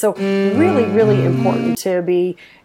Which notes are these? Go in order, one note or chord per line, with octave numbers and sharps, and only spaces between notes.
G3
G#2
C3
A#3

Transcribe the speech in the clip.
So really, really important to be